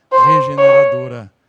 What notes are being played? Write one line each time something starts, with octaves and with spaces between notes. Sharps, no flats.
C5
C#5